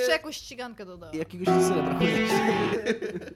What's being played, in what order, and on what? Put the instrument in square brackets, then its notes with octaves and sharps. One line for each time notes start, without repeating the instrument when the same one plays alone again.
[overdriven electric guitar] F2 [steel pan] F#4 E5
[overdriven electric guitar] A3 [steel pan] B4
[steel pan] G4 G#5 A5
[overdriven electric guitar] A2 F#3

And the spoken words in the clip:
jeszcze jakąś ścigankę dodała. Jakiegoś asasyna brakuje.